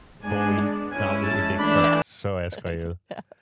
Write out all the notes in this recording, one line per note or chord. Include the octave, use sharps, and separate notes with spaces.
G#3 B3 D4 G#5
G#3 C#4 E4 G#5
A5
E3 A3 D4 B5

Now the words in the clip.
hvor i navnet Elektra Ja. ja. så er skrevet.